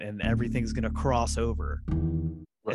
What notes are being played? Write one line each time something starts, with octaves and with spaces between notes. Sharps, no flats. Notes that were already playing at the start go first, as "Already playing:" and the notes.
D1
E2 D#3